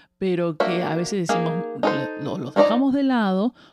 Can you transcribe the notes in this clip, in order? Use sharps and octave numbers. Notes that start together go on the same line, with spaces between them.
A#3 D4 F#4 E5
A#3 D#4 G#4
D#4 A4 C5
F3 A3 D#4 D5 A#5